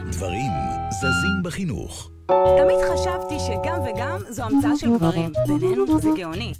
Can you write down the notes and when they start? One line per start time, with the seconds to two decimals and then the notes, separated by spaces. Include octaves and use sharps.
0.24 G5
1.03 F2 F6
2.29 F#3 A5
4.50 C#4
4.63 D4
4.83 A#3
4.99 E3
5.15 E3
5.35 D#5
5.47 D4
5.61 F#4
5.76 G4
5.87 D#4
6.03 D#4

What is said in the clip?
דברים זזים בחינוך. תמיד חשבתי שגם וגם זו המצאה של גברים. בינינו זה גאוני.